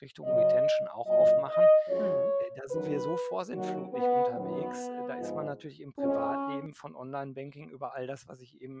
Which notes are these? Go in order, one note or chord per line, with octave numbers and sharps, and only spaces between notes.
F#2 C#3 F#3 D#5
A#2 F#3 D#5
D#5
F#2 F3 G#3 C#5
F#2 D#3 F#3 B4
D#2 D#3 F#3 F#4
B3
F#2 D#3 F#3 B3
G#2 F3 G#3
F2 F3 G#3 C#4